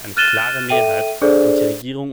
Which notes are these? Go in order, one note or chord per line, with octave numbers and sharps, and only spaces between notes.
F6 F#6 A6 D#7 E7 G7
A4 E5 G5 D#7
D4 G#4 A4 C5 D5